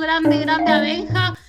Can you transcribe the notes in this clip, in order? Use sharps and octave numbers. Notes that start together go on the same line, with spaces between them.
A#2 D4 D5
F5
A3 D#4 D#5
A2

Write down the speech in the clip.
grande, grande a Benja,